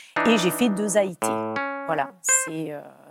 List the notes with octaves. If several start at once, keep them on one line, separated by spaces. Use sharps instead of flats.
E3 D4 D#4
A2
C#4
C5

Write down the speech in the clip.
Et j'ai fait deux AIT. Voilà, c'est euh,